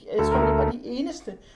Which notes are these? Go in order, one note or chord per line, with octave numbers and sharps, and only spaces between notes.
D2 A4
D2 A#4
A4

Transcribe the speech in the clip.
jeg tror, vi var de eneste